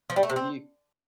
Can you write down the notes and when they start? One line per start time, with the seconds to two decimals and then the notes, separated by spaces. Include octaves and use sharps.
0.10 F3
0.16 G3
0.23 A3
0.30 C3
0.36 C4